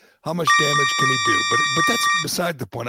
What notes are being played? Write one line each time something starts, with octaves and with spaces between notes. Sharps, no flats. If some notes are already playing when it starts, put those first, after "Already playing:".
D6 A#6